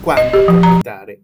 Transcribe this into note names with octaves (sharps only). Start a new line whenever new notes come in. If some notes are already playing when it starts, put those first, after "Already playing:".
D#5
G4
F3
A#5